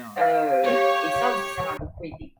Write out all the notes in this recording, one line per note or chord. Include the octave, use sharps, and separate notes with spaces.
F5
G4 C#5